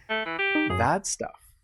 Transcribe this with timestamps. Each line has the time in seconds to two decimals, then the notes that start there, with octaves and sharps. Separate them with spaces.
0.10 A3
0.26 E3
0.39 G4
0.55 D#4
0.70 F#2 G#4